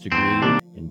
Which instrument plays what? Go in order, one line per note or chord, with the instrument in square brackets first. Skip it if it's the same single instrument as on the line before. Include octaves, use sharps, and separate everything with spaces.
[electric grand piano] E2 [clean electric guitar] C4
[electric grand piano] C3 D#3 G3 A#3 [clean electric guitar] D4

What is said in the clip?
degree in